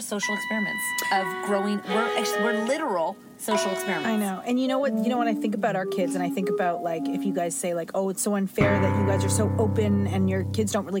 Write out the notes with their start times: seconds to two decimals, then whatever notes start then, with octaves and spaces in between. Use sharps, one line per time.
0.23 B5
1.15 F#4
1.90 B3 G#4
2.33 D#5
3.51 F#4 E5 B5
4.66 D5
4.85 A3
5.16 D4
5.53 G3
5.67 E3
5.82 G4
6.00 C#4
6.41 G#4
6.63 F5
6.97 C#4
8.61 G2 C3